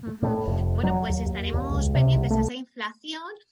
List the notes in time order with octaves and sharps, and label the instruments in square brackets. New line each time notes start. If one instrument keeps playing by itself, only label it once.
[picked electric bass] A2
F1
F#3
D#2
D#2
D#2
C#2
C3
C2
A3